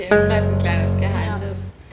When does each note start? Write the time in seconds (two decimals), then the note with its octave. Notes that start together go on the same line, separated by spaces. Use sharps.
0.11 F#1 G#3